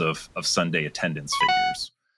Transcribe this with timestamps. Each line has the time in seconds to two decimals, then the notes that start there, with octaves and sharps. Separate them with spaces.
1.33 C#6
1.40 B5
1.48 F#5